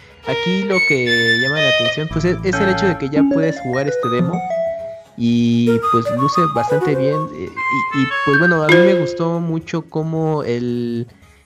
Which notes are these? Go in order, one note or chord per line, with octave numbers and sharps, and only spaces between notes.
A#4
C#7
A6
D#5
A1 E4 D6
C#4 A4 F5 G5 G6
C#4
C#5
D5
F5
A#6
B4
D#6
F3
F#5
E5
A#4
D#6
D5
C#6
D#6
G#5
B4
F#4
C5
C#6
C6
A4
C#5
G6
F4 C5